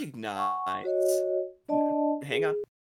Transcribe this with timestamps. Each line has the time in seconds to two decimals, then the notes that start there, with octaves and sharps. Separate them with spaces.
0.36 F#5 G#5 C#6
0.84 F#4 C#5 D#5
1.69 D4 D5 D#5 A5
2.31 G#4